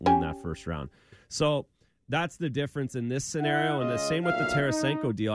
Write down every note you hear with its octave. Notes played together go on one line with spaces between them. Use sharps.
C#4 G4 G#5
E4 E5 F#5
C#3 G#3 F4 D#5
B1 A#2 E5 F5
D#4